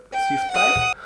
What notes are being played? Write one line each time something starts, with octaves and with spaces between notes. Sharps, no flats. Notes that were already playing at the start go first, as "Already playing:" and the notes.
G5
F#5 D#6